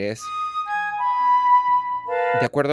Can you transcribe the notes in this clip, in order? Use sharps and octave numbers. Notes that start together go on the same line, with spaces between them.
D#6
G#5 G#6
B5
A#4 B4 F5 A5